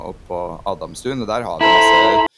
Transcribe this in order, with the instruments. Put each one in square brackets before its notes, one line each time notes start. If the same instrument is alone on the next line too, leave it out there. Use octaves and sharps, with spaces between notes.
[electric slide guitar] E4 [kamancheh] A4 C5 [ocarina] A#5 [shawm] B5